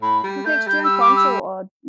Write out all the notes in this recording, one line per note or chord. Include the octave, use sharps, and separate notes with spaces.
A2 B5
G3
A3 G6
G3 G6
E6
D6
E6